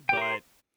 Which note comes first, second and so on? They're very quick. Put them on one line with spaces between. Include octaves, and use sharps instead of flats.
G5 G4 A#4 C6